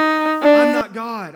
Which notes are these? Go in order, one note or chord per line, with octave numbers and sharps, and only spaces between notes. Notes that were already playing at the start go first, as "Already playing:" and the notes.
Already playing: D#4
D4